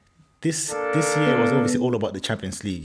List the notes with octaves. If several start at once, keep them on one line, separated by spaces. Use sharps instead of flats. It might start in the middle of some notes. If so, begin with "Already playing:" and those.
A#3 D4 A4
B3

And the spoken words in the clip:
this this year was obviously all about the Champions League.